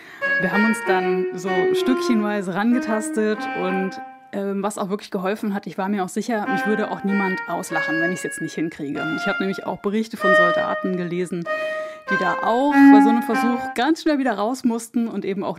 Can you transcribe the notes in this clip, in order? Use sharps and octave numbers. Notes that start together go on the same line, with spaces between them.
C#5
A#4
F#4
F#4
F4
D#4
C4
C4
A#4
C#5
F5
D#5
D#5
C5
C#4
C4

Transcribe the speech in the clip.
Wir haben uns dann so stückchenweise rangetastet und ähm, was auch wirklich geholfen hat, ich war mir auch sicher, mich würde auch niemand auslachen, wenn ich es jetzt nicht hinkriege. Ich habe nämlich auch Berichte von Soldaten gelesen, die da auch bei so einem Versuch ganz schnell wieder raus mussten und eben auch